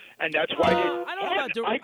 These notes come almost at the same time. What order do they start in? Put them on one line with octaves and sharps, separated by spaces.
F5 B4 F4